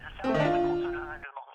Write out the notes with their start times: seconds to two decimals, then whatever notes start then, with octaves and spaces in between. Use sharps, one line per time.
0.24 C4
0.29 A3
0.34 D#3
0.40 D4
0.45 F4